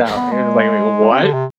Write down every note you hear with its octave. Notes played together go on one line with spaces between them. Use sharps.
B3
G#3
C4
D3
C3